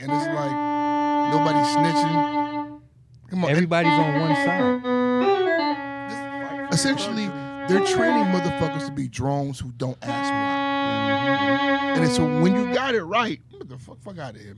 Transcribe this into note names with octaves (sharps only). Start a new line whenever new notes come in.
D4
E4
D4
D4
C#4
D4
C#4
C#4
B3
B3
G4
F#4
E4
D4
C#4
D4
C#4
G4
F#4
E4
D4
C#4
C#4
B3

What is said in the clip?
And it's like nobody snitching. Come on, and Everybody's on one side. Fight for your essentially they're training motherfuckers to be drones who don't ask why. Yeah. Mhm. Mhm. And it's so when you got it right, what the fuck, fuck out of here,